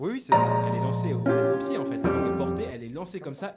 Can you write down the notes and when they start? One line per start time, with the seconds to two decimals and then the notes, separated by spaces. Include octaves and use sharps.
0.32 A#2 F3 G#3 D5 D#5 A#5
1.26 C#4 F4 G4
2.04 F2 G3 G4